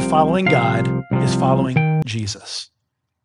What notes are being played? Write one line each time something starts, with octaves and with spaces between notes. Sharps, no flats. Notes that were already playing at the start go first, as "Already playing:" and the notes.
Already playing: C2 C3 F3 G5
C2 C3 F3 F5
C2 C3 F3
D#3 G5